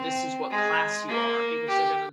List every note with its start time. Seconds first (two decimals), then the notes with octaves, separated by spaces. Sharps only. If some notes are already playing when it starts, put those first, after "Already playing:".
Already playing: C4
0.51 G#3
1.08 A#3
1.67 G4